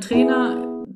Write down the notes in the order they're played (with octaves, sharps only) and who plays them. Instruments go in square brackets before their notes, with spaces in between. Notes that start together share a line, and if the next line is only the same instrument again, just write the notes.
[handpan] B3 E4 G#4